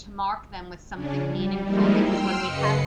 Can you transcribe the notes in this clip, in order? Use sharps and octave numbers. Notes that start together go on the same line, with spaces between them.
C#3 C#4 D4
G3
F3 G3 G#3 A#3 D#4 E4
G5 C6 E6 F6
F#2 C#3 B4 D#5 C7 C#7